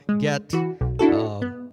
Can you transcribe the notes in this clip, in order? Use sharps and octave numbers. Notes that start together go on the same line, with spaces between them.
G#3
E3 F#4
B1
D4 E4 F#4 A4
B3